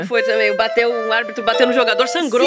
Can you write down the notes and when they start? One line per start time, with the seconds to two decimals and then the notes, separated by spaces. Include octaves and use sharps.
0.12 C5
0.59 F5
0.68 E5
0.76 F5
0.90 D5
1.22 D5
1.52 B4 D5 E5 A5 E6
1.95 E5
2.00 F5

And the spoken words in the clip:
que foi também. Bateu, um árbitro bateu no jogador, sangrou.